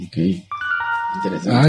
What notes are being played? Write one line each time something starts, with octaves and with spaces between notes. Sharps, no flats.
D6
F#6
F6
A#5